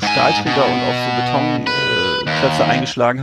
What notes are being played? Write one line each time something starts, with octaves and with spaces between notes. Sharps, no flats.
G#2 G#5
B2
B4
D#2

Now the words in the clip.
Stahlträger und auf so Betonklötze äh, Klötze eingeschlagen